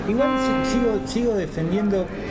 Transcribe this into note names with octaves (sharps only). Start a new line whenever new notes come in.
C4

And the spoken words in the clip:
Igual si- sigo, sigo defendiendo